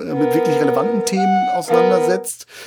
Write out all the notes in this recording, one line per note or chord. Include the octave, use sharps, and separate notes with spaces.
B3 A#4
F#5
B3 A#4